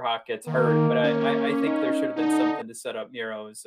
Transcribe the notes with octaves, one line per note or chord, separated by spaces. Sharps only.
D#3 A#3
C#4
D#4
D3 D#4